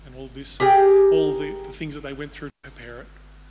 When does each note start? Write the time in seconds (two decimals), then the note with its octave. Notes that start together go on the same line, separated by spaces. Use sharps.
0.60 G4 G#4 A#4 G5